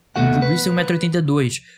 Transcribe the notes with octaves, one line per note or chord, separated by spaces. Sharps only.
D#2 B2 A3 F#4 F#5
B4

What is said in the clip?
O Drew Brees tem 1,82m.